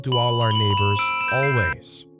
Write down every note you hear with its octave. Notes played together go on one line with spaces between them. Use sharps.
B5 F#7
B5
G7
F#7
B5
E7
E6 D7
E7
G6
C7
G6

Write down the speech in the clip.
to all our neighbors, always.